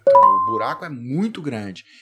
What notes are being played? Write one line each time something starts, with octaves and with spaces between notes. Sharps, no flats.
C#5
B5
C6